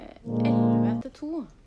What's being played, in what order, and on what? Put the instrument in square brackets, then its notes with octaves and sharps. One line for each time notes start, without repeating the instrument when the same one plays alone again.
[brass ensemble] A#2 D3 F3 G#3 A#3